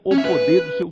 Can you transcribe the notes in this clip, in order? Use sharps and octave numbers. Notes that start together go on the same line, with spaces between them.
C#4
E5
B4